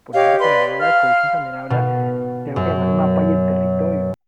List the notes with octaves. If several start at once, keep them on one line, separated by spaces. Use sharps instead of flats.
G4 C#5 D#5 F5
B4 D5 C6
F5 F6
B2
F#2